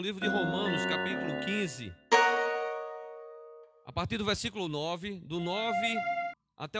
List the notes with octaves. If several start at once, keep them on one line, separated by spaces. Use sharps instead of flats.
F#2 F#3 C4 F4 F#6
A6 B6 F7
D2 C4
A#4 C#5 D#5 F#5
F5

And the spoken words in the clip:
livro de Romanos, capítulo 15, a partir do versículo 9, do 9 até